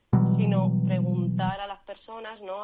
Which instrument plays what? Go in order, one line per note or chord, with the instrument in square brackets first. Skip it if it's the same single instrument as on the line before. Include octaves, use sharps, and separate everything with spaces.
[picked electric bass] B2 E3 F#3 G3